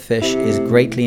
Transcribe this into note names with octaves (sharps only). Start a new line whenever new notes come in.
C3 E4
A3
B2